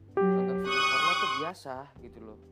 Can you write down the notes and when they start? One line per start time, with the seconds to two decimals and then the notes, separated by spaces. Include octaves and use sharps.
0.17 F#3 G4
0.66 C#6 D#6 F#6